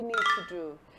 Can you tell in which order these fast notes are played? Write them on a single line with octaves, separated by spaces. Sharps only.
F6 E6 B6 D6 A6